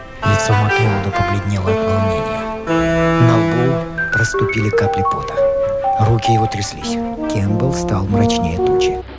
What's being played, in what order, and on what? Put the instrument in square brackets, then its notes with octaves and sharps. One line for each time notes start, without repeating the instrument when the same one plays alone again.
[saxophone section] A3
B3
G4
D#2
F4
A3
E3
[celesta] G6
F#6
G4
C#7
A#4
G5
C#6
[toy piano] C#5
G5
G5
[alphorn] A#3
D#4
F3
A#3
F#4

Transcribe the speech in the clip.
Лицо Маклеода побледнело от волнения. На лбу проступили капли пота. Руки его тряслись. Кэмпбелл стал мрачнее тучи.